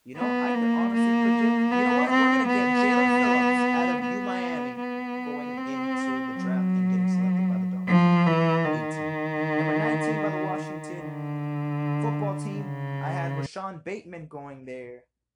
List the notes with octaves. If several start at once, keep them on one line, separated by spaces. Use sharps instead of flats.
B3
A#3
A#3
B3
C4
B3
B3
B3
C4
F#3
F3
E3
D#3
D3
C#3